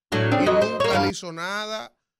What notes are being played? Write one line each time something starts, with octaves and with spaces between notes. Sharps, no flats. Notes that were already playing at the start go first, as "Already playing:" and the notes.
A2 F#3 D4
C#3 C4 D4
F2 F#3 D#5
C5
A#3 C#5
E2 G2 F5